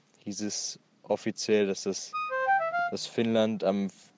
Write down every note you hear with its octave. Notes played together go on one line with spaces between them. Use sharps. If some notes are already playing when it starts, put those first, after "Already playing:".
D#6
C5
G5
E5
F5